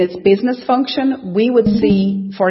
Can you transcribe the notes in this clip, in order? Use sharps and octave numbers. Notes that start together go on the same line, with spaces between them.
G#3
A#3
D4
G3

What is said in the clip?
its business function, we would see, for